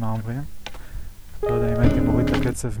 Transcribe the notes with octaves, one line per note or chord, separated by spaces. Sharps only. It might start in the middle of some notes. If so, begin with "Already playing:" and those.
G#4 D#5
D#1 C4 D4